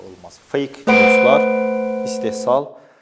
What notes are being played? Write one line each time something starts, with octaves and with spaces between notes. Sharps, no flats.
A3 B4 C5 F#5 B5 D7